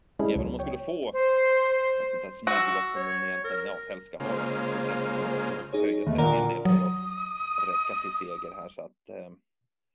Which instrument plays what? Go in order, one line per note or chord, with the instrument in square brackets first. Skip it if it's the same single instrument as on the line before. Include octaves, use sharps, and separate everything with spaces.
[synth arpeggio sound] G3 G#3 C#4 D4 E4 G#4
C#2 F#3
C#5 G5
[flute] C5
[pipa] F#4 [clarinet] E6
[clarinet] C#5
A#4
[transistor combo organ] C#3 G#3 A#3 F4 C5
[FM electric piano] D#4 G#4 C#5
[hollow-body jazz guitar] D#2 [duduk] A3
[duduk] A#2 [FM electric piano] D3 D5 F#5 [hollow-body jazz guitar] A#4
[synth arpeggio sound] F#3 [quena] D#6